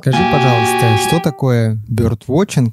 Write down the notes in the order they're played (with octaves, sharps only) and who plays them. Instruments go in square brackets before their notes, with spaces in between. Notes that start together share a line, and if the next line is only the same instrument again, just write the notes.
[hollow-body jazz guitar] A#2 [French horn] F#4 [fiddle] G4 [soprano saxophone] G#5